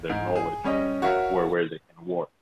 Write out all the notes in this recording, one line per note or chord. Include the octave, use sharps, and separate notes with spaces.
G#2
G#4
G3 C#4 C#5 D#5
F#4 A#4 C#5 E5 F5